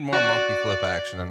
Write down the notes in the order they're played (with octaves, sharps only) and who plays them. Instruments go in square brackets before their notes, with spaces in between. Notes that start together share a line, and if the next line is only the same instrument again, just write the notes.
[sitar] F#4 [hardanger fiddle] D5